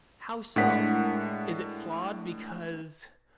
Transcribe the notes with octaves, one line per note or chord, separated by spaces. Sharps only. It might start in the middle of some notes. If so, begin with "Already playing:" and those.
A2 G#3 D4 A#4 F#5 B6